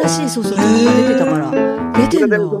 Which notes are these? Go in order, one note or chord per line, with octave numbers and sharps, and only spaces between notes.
E3
G3
G#2
A2
B3
D#3
A3
E2
A2